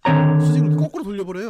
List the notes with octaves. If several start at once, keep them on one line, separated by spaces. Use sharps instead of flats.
D3 D#3 C4 C#5 A#5